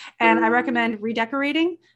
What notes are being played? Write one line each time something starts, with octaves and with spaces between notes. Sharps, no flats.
E4 B4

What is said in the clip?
And I recommend redecorating,